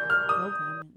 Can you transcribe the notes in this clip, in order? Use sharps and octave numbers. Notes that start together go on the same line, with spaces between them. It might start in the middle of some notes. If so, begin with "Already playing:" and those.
Already playing: G6
F6
D#6